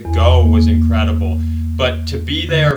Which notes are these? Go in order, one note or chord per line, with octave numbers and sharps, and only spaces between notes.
E2
A#3
D3 D#5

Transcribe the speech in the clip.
go was incredible. But to be there